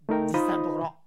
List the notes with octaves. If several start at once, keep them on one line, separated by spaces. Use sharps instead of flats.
A3 D#4 A#4 G5
D#4 F4 C5 D#5 B5 D#6